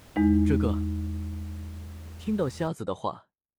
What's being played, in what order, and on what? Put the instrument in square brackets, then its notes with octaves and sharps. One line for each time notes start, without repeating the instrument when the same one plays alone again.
[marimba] E2 G#3 D#4